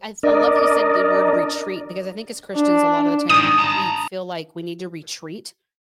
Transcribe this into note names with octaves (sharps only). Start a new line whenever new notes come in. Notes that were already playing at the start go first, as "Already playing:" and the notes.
D4 A#4 D5 D#5
D4
G#2 D#3 D#6
A5 A#5